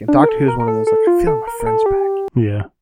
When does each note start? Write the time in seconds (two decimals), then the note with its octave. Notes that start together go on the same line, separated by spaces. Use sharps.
0.08 D4
0.24 A#4
0.29 A4
0.48 A#4
0.60 A#4
0.68 A4
0.87 A4
1.07 F4
1.27 A4
1.47 A#4
1.60 A#4
1.66 A4
1.86 G4